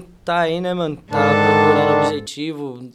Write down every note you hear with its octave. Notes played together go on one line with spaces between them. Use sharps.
G#2 D3 D#3 D4 A4